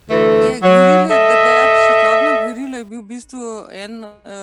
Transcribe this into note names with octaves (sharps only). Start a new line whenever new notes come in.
D2 E3 A3 A4
F#3
A4 D#5 E5